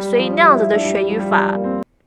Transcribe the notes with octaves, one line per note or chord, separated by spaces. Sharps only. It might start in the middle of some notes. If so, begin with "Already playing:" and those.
Already playing: G3
F3
G3
E4
E4
D4
G3
G3
F3
G3
G3
A#3
C4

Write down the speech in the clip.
所以，那样子的学语法，